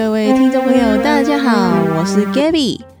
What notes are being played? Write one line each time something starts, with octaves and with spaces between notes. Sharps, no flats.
C4
A#3
G3